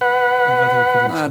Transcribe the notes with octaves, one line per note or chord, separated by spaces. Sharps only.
B4 F#5